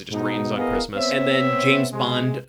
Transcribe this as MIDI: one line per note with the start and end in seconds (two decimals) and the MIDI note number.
0.11 0.55 44
0.11 0.55 47
0.11 0.55 63
0.57 0.81 59
0.57 0.81 64
0.57 0.81 68
0.57 0.81 70
0.57 0.81 75
0.57 0.81 77
0.96 1.85 59
0.96 1.85 60
0.96 1.85 72
0.96 1.85 73
0.96 1.85 76
1.92 2.35 48
1.92 2.35 56